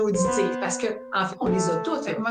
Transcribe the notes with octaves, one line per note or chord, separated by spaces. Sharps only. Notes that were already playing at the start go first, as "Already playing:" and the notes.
C5
B3 B4
A3 A4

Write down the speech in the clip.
auditive, parce que, en fait, on les a toutes. Fait là. que moi,